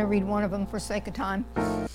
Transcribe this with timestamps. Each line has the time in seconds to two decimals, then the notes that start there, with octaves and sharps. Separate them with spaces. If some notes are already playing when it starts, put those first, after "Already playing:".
Already playing: A#2 G3 C4 F4 A4
1.56 A2 F3 A3 D#4 A#4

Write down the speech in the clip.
to read one of them for sake of time.